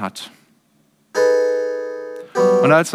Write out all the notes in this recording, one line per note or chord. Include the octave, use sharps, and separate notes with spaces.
D#4 G#4 A4 B4
F#3 G3 B3 G4